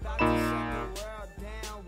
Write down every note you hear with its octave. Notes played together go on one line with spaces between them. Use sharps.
A#2 D#4 B5 E7